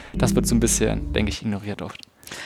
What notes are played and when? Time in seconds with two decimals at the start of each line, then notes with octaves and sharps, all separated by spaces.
0.15 G#1 A#2 E3 G3
0.97 D2 D4